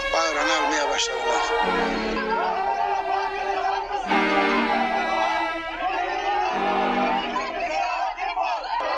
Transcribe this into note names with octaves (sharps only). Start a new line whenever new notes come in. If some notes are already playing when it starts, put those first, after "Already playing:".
Already playing: C#5
C5
A#4
F#3 A3 C#4
A4
G4
G3 A#3 D4 D#4
E4
F4
F#4
D#3 G3 B3 D4 F4
E4